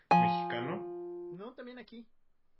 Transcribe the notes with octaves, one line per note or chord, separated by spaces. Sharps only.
F3 G#5